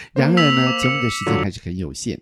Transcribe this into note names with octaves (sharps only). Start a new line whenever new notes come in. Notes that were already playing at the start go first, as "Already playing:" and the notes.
A#3 C5
E6 B6 F7
D6
E6 C#7
D3 F#3 F4